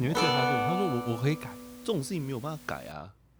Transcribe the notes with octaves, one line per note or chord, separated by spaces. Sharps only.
B3 A4 D5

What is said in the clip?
你会对他说，他说我我可以改，这种事情没有办法改啊，